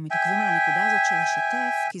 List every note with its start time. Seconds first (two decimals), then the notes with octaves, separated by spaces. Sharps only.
0.11 E5 G5 G#5